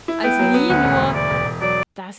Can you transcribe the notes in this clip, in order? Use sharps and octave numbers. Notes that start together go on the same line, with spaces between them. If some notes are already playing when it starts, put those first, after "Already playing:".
E4
B3 G5
F#3
B3
D2 F#5
E1
D2
E1 D5
E1
E1
F#3 D5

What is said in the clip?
als nie, nur das